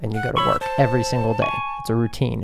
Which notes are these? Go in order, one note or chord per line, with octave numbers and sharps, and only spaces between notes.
F#5
C#5 B5 C#6 E6
C5 A5
G#5 C#6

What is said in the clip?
and you go to work every single day. It's a routine.